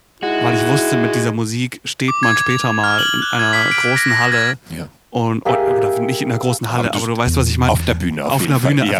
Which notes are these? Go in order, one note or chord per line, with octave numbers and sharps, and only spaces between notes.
G#3 D#4 E4 F#4
D6
G#6
F7
F6
F#7
F#6
G#6
B6
D7
A#6
A#6
G#6
A#3 G4 G#4 E5
E2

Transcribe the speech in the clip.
weil ich wusste, mit dieser Musik steht man später mal in einer großen Halle ja. und oder nicht in einer großen Halle, aber, aber du weißt, was ich meine. Auf der Bühne. Auf, auf einer Fall, Bühne ja.